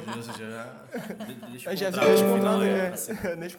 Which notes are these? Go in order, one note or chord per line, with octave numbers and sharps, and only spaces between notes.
G3 A4 C#5 D5